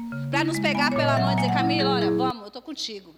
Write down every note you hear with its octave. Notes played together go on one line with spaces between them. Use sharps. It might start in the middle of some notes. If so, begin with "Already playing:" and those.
Already playing: A#3
C#3
E4
G#3
B3 G#5
C#5
A#2 D#5
E5
F#3 F#5
A#5
A#3 G#5
F#5
E4 F#5
F#3 G#4
E4 G#4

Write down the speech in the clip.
Para nos pegar pela mão e dizer, Camila, olha, vamos, eu estou contigo.